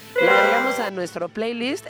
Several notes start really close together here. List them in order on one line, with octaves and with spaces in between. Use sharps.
B4 C5 A#3 C4 G3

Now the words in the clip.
la agregamos a nuestro playlist.